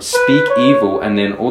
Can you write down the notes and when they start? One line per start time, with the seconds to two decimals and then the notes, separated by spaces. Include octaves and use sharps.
0.14 B4
0.50 C#5